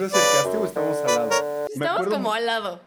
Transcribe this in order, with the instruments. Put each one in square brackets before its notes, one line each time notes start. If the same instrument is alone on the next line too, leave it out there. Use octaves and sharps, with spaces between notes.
[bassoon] C#3 [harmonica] B4 D5
[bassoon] F#2
D3
[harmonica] B4 D5
A#4 C#5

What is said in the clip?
te acercaste o estábamos al lado? Pues Me Estábamos como al lado.